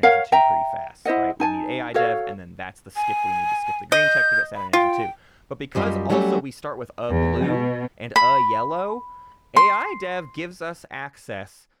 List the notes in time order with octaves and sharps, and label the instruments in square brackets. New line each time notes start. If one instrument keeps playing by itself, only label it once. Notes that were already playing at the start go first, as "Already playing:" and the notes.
[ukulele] A#4 C#5 F5 F#5
E5 G5 A#5
E4 C5 D#5 F#5
D#4 G#5 A5
F#4 A4 C#5 F5
[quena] G#5
[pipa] D#5 [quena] G6
[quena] B5
[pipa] F4 [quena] G5
[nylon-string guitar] F#2 G3 F4 D#5
F#3 G3 A3 C#4 F4 G4
[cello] E2
B2
[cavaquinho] B5
C6